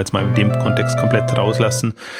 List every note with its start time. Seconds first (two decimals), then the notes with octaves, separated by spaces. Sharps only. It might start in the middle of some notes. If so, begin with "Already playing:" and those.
0.18 B2 G#3 B3 C5
0.34 D5
0.50 E5
0.65 F5
0.81 E5
0.97 D5
1.13 C5
1.29 C5
1.45 B4
1.59 B4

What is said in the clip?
jetzt mal in dem Kontext komplett rauslassen.